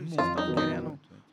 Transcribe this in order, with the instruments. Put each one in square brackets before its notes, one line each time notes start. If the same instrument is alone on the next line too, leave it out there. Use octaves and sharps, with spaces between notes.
[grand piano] F2 [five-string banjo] F4
[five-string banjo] D#4
[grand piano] D#3 F#3 B3
[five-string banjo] D#4